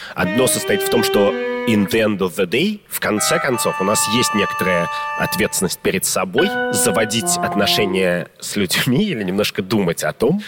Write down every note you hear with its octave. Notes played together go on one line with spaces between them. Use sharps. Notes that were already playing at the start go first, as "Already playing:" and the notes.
D#4
G4
B3
D#5 E5 F#5 G5
D5 A5
B3 F#5
F3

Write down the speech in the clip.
Одно состоит в том, что in the end of the day, в конце концов, у нас есть некоторая ответственность перед собой заводить отношения с людьми или немножко думать о том,